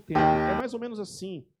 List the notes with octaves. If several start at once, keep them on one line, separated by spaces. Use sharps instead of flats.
D#2 D#3 G4